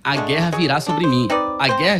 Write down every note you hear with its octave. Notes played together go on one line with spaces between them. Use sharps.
D3 G#3 A3 D4
F#3 G#4 C#5 D#5
D4 A4
C5
C4 D#4 B4 D5
C4 C5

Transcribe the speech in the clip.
a guerra virá sobre mim. A guerra